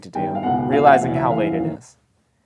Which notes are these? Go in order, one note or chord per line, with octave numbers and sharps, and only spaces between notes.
G1 G2 D#3 G5
F5
C#2 B2 F#5
A#1 A#2 F5
F#5
E1 E2 C#3 E3 E5
E5
A#1 A2 E3 F5
D#3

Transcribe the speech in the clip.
to do, realizing how late it is.